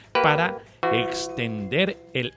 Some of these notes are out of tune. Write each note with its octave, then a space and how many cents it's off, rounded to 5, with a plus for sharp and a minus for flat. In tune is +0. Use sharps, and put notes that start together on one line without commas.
A#3 +0 G4 -25 B4 +0
E3 +40 F#4 -10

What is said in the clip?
para extender el